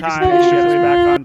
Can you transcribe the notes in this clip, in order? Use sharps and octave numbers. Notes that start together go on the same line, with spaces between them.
F#4
F4